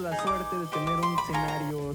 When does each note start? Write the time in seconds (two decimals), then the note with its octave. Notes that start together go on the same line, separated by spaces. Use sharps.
0.11 D#4 G#4
0.19 D#6
0.27 D6
0.72 G4 C5 D#5 D6
0.87 D6
1.03 C6
1.18 B5
1.33 F4 G#4 C#5 A#5
1.48 A#5